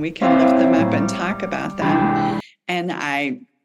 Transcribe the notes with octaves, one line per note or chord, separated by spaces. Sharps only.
C4 E4 G4 C5 C#5 F5
A2 F#3
G3
C2 E3 G#3 D4 G4 B5